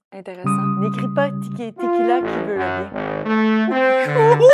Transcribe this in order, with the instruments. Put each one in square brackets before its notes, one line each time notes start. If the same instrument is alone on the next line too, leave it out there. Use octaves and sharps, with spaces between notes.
[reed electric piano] C#3 G3 D#6
[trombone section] F4
A1
F#2
G#1
A3
C4
D3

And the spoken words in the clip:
Intéressant. N'écris pas tequi- tequila qui veut le bien.